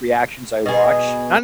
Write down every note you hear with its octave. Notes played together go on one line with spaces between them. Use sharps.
B2 G#4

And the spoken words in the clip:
reactions I watch. Not